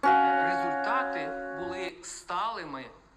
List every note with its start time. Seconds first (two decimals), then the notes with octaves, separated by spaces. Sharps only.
0.03 C#4 F#4 F5